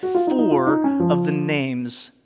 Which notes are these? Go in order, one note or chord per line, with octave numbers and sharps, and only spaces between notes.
F#4
F4
D#4
D#4
F4
D#4
C#4
F3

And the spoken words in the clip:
four of the names